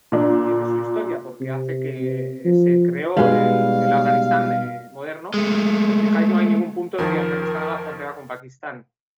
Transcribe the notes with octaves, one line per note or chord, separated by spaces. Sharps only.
A#2 D4
C3
C3
F3
B2 G3 G#3 D#4 F#4 F5
G#3 A3
F2 D#3 F3 A#4